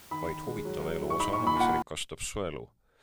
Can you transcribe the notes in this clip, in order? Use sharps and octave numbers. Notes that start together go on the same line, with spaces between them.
D#3 B5
D#3
G#3
F#3
F#3
E4
C#6
D#4 B5
C#6
A#2
B5
A#2 F#5